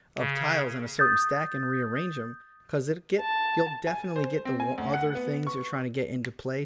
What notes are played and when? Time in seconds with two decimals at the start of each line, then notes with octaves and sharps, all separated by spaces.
0.18 C#3
0.99 D#6 G6 A6
3.20 A5
3.87 G#5
4.16 C5
4.45 C4
4.60 G#5
4.78 D2
4.94 F#5
5.15 B3
5.47 C#6